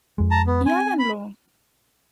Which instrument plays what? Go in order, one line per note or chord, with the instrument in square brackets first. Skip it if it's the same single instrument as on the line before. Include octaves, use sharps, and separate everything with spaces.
[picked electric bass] F2 G#3
[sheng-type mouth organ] A5 A#5
B3
[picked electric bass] C4 [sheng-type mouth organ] G#5
[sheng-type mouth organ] B5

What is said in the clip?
Y háganlo.